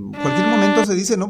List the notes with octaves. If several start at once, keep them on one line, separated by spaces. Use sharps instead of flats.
D4